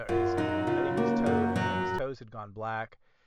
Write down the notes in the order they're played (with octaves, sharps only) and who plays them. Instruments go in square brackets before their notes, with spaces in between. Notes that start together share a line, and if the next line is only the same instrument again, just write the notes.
[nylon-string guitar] F#2 [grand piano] F4
[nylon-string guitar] F#3 [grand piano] D#4
[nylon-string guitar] C#3 [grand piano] F4
[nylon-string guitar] A#3 [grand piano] F#4
[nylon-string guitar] F#2 [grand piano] F#4
[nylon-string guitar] F#3